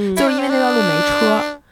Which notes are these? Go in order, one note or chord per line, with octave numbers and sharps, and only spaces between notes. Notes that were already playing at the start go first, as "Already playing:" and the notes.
E4
D4
C4
D4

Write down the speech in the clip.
就是因为那段路没车。